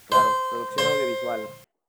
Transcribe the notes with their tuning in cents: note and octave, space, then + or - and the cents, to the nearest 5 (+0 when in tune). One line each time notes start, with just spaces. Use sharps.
C5 -15
C5 +15